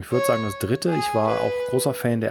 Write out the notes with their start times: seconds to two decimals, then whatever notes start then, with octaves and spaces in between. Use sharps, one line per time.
0.12 C#5
0.88 G#4
1.27 B4